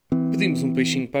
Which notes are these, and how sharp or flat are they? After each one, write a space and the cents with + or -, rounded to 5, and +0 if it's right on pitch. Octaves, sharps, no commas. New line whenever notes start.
E3 +0 C4 -25